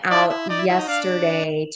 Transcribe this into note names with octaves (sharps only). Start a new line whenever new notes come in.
E4 D5
E4
D#4 D5
E4
E4
D#4
D4 F5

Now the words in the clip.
out yesterday